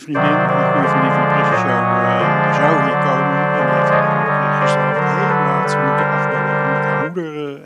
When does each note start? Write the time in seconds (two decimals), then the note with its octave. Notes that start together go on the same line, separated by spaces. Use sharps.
0.14 C3 D#3 F#3 C5 D5
0.49 C5 D5
0.83 D3 F3 G#3 C5 D5
1.51 A#2 F#3 C#5 D#5
2.20 D3 F3 G#3 C5 D5
2.55 C5 D5
2.90 D3 F#3
3.58 D3 F3 G#3
3.92 C#5 D#5
4.26 D3 G3
4.61 C5 D5
4.95 D3 F#3 A#4 C5
5.29 A4 B4
5.64 D3 G3
5.98 A#4 C5
6.32 D3 G3